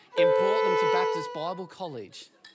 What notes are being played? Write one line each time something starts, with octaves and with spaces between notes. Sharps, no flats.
A4 B4 C5